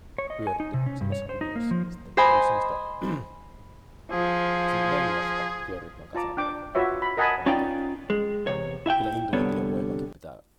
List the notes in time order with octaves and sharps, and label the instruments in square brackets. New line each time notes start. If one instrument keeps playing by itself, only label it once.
[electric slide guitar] C#5
D#5
G#5
D#4
C3
C#4
G2
C#5
C5
D#4
A#3
F3
[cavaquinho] C5 D#5 G#5 B5
[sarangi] F3 [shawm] G#4
[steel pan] F4 A5 A#5 D6
D4 G5 D6
F4 F#4 B4 C#5 E5
B5
A#4 D#5 F#5 G#5 A5 B5
[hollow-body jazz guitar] C#4 D#4 F4 D5 G5
G#3
E2 C3 C#5
E4 E5 F#5 G5
C2 D3 G3 B3 C#5